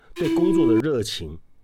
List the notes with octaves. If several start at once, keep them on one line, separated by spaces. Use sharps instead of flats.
F4
E4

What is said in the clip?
对工作的热情